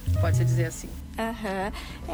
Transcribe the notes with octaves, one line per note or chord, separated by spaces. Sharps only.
F2
G2
F#2
B2